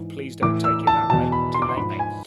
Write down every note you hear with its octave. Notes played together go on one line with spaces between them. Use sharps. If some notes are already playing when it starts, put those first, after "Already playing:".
Already playing: G#2 E3
A2 E3 D6
E6
A5
E2 B2 A5
B5
C6
D6
C6
G#2 F3 B5
G#5